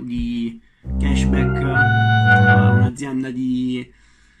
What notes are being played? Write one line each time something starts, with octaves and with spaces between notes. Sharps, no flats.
C2
F#4 F5
A2 F#5
G2